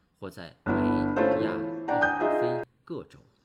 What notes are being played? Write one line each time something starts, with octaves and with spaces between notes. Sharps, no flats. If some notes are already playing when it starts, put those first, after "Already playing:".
G1 B3 E4
A3 C#4 E4 F4 A4 C5
E3
D4 D5 F#5 G5 A#5
G#5 D#6 G6
D#4 F4 G#4 D#5 E5